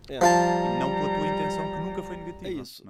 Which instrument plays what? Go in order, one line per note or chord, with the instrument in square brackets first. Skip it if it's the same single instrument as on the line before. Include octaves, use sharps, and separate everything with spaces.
[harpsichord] F3 F4 A5 [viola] G3 A#5